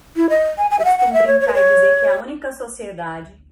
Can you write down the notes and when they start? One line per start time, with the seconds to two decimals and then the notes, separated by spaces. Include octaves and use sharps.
0.16 E4
0.29 D#5
0.58 G#5
0.71 G#5
0.79 E5
0.85 F#5
0.99 F#5
1.13 E5
1.27 C#5
1.41 C#5
1.48 B4
1.54 C#5